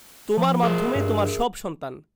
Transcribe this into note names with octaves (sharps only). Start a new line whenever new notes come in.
F3
G#4 A#4 E5
G2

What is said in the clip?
তোমার মাধ্যমে তোমার সব সন্তান,